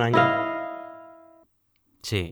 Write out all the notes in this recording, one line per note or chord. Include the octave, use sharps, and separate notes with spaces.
E4 D#5 F5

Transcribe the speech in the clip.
año. Sí.